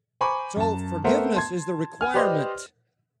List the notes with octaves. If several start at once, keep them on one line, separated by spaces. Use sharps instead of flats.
C5 G#5 A#5 B5 C#6 D6
F#2 A5
A3 B3 A4 A#4 C5 E5
A5 C6 G#6
G#5 F6
G4 B4 C5 D5 D#5 C6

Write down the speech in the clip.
So forgiveness is the requirement